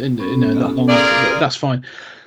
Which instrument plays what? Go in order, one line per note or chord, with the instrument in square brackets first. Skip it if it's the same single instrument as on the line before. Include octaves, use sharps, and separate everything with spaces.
[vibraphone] B3 C#4 A4
[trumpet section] F4 G#4 A#4 [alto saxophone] D5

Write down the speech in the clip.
and you know Yeah. that long, but that's fine.